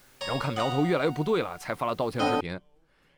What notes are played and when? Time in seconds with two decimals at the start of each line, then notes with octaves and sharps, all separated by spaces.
0.21 C#5 A#5
0.56 F5 F#5 A#5 D#6
2.19 D3 B3 C4 D4 C5 C#5 D#5 G5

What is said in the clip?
然后看苗头越来越不对了，才发了道歉视频。